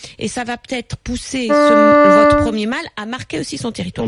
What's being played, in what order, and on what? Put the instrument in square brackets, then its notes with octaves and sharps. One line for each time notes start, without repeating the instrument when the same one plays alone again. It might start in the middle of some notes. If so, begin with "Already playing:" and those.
[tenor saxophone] D4